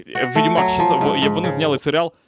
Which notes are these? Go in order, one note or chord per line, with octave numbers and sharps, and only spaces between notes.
F#4
A3
F#3
F3
G#2
G#2
C#3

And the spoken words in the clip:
е, Відьмак, що це? Вони зняли серіал,